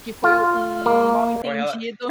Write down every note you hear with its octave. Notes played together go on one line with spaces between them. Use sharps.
F4
A#3